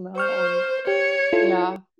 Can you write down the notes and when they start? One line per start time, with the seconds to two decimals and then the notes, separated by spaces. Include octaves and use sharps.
0.18 C5 C#6 F6 G6
0.87 G4 C#5
1.33 E4 F4 A4